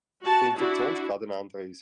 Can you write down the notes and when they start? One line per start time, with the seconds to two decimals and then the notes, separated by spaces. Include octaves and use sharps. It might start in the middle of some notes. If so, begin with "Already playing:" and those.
0.23 F#4 A5
0.57 D4 E4 F#4